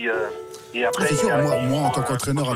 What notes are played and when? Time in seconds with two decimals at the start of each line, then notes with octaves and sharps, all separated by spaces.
0.13 F#4
0.16 A4
0.84 B4
1.01 A4
1.18 B4
1.34 D5
1.52 E5
1.85 F#5